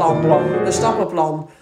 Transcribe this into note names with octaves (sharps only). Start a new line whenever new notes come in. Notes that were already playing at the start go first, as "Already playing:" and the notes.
A#2 D5
F#3 D#5
C5 D5
F#3
A#2 F#4 G#4
A#2
G4 A4
F#3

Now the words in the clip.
Stappenplan. Een stappenplan.